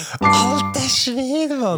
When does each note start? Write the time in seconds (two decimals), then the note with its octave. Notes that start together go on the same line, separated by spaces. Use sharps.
0.21 G2 A5 D6 C7